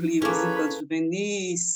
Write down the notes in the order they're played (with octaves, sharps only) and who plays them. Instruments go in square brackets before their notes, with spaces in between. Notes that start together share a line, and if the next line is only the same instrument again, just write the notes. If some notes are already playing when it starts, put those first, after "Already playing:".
[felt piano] E3 G#4 [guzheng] A#3 C#4 [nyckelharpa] A4 B4 [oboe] C#5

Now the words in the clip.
livros infantos juvenis,